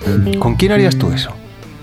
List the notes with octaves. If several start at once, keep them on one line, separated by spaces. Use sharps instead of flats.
G2
G3
A#1
C3